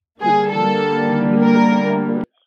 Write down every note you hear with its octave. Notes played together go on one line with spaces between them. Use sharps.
D3 G3 A#3 G#4
A4
A#4